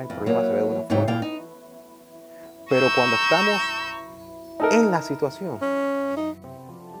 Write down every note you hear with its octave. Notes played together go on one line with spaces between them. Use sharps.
F2
F#3 A#3
G#2 F#3 D#4 E4 G5
A#2 E4 F5 G5
D#4
A#5 C#6 E6 G6
D#4 A4 A#4
C#4
D#4